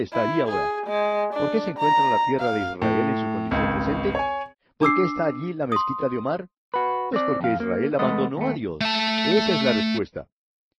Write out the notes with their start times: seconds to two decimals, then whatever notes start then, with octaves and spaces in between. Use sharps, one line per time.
0.12 E4
0.48 G#4
0.87 G#3
1.34 D4
1.79 A#5
2.39 F5
2.82 A2
3.51 G#1 C#2
4.15 C#5 G#5
4.82 D4 D6 E6 C7
5.72 C6 D#6
6.74 F#4 B4
7.14 C4 D5
7.40 F2 F5
7.60 A#3
7.99 E2 G#3 A3 B3 D#5
8.37 D#2 A3
8.81 A3 A5